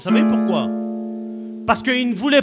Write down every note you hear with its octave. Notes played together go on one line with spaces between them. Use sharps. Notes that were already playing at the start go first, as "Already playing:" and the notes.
A3 F4 G#4 D5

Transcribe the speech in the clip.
savez pourquoi? Parce qu'il ne voulait